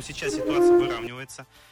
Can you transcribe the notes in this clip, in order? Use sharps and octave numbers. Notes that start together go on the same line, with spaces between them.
G#4
D#4
C5
D#4
F4